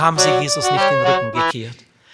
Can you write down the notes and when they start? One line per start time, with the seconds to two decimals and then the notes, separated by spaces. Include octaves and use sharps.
0.18 F#3 F#4 D5
0.47 D5
0.64 F#4
0.77 G3 G4 C#5
1.05 F#3 F#4
1.36 E3 E4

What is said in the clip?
haben sie Jesus nicht den Rücken gekehrt.